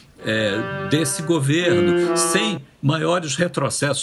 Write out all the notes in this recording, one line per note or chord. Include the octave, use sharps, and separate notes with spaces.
G3
F3
E3